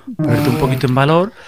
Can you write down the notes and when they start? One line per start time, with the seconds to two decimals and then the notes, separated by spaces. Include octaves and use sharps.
0.19 D#3
0.25 D3
0.48 D#3
0.63 C3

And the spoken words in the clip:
ponerte un poquito en valor,